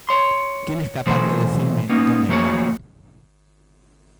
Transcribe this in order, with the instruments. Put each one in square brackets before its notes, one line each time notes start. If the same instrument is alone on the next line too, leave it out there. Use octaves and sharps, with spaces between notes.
[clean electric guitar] C#5 C6
B2 E3 F#3 A3 C5
A#3 B3 C#4 D#4
F3 A3 A#3 F#4 G#4 C#5